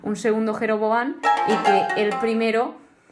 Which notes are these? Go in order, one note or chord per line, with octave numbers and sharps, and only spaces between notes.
A#4 E5 G#5
F3
D#3 F#3 A3 C4
G#4 F5 G5
F#4
C4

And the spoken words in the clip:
un segundo Jeroboam y que el primero